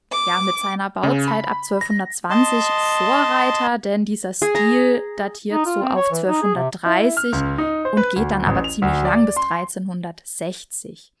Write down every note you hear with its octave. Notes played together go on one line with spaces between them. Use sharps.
D6
C#3
B5
A#6
D#5 A5 C6
G#4
A#5
D#4
F4
C4
C#5
E3
D#4
G#4
C3
E4
F6
C#2
D#4
C5
B4
D2
A1
F7
D2
D5
C6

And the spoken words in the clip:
ja mit seiner Bauzeit ab 1220 Vorreiter, denn dieser Stil datiert so auf 1230 und geht dann aber ziemlich lang bis 1360.